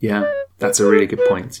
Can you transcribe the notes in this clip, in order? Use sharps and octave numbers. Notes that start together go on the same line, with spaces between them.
D5
C#5
B4
B4
A4
B4